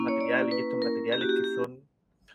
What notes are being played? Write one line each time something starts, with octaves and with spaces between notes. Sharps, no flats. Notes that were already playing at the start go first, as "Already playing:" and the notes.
Already playing: A#3 C#4 E4
C#5
D5
B4
A#4
G4
F#4
G4
G4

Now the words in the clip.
materiales y estos materiales que son